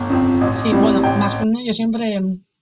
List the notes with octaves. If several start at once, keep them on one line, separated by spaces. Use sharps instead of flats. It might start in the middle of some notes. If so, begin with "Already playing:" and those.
Already playing: G1
F2 F3 C4
A1
A2 G3 C4
A1 G5